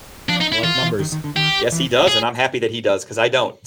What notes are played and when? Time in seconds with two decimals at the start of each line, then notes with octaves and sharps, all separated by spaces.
0.29 F3 D4
0.41 D#4
0.52 E4
0.64 E3 F4
0.83 E3
1.00 D#3
1.12 D#3
1.24 D3
1.36 D#3 G4
1.72 E3
2.08 G#4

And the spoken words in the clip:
I like numbers. Yes, he does, and I'm happy that he does because I don't.